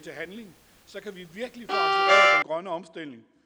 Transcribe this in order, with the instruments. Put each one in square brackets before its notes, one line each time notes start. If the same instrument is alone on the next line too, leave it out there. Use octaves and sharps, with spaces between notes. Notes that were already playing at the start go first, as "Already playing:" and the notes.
[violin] G4 F6
[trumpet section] C4 E5 F5 [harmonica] D5